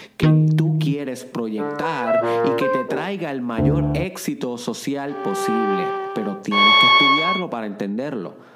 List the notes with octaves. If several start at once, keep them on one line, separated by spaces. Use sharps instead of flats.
D#3
D3
B4
E5
A#2
C5
D#2
D2
G4
C#6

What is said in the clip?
que tú quieres proyectar y que te traiga el mayor éxito social posible. Pero tienes que estudiarlo para entenderlo.